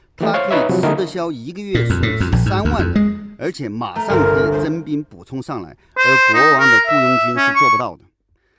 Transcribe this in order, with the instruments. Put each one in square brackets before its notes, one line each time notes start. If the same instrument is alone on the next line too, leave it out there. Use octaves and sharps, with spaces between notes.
[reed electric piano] E3 G3 A3
C5 C#5 F5
D#4 B4 C#5 E5
C3 F3 F#3
D3 A#3 D#4 E4 A#4
[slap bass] A#2
F2
A2
F2
A#1
G#2
D2
F2
G#3
[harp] A3 [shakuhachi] A#5
[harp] G1 C2 [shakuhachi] A#4
[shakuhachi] C5
[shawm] C5
D#4
A#4
E5
C#4
C#6